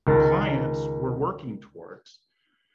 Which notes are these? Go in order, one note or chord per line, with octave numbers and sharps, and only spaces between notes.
C#2 D#3 A#4 A5